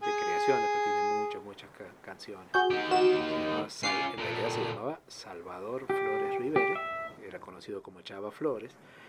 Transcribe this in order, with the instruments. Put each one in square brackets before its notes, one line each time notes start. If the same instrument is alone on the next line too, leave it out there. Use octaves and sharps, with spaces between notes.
[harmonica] G#4 G#5
[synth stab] F#4 G#4 G6
[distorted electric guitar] D#3 G4
[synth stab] F#4 E7
[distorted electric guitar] C#4 F4 [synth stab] D6 C7
[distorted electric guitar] A#2 A3
[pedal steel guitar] G4
G4
E5